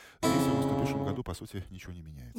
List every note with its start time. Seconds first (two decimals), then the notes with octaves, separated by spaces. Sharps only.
0.23 F2 C#3 E4